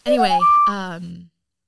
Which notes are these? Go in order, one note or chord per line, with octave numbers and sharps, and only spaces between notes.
D5
F#5
G#5
D6